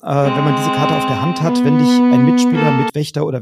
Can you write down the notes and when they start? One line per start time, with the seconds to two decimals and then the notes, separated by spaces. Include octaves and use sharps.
0.23 G#3 C4
1.44 B3
2.53 A#3 A4